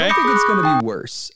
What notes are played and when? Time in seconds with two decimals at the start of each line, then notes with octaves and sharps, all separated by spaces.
0.09 B5 D6 D#6 G6 A#6 C#7
0.25 G#4 F#6
0.36 C#6
0.49 D#6
0.63 D#4 G5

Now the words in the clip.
I don't think it's going to be worse.